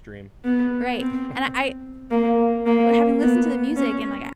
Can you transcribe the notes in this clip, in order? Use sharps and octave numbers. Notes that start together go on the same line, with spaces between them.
B3
C4
A#3
A#3
B3
C#4